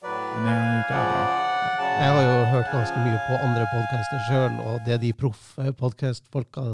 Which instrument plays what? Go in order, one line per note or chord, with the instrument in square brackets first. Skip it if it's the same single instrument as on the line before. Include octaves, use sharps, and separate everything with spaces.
[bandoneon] A2 F#3 B4 D5
F5 G#5
C#3 F3 D5 F#5
C#3 F#3 F#5 A5
F#5 A5
F#5
C#3 F3 F5 G#5